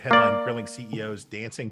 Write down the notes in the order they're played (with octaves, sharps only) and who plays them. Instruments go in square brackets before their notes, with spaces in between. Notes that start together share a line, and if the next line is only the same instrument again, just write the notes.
[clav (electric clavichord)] A#3 D5